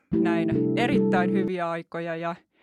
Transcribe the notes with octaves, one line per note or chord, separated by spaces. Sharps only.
F3 A3 E4 G4
C3 G3 D4 A4
G3 D4 A4
E4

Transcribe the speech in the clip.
Näin erittäin hyviä aikoja ja